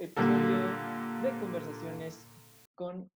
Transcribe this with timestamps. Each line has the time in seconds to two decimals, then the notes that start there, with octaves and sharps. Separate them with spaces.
0.16 A#2 D3 G3 A#3 A4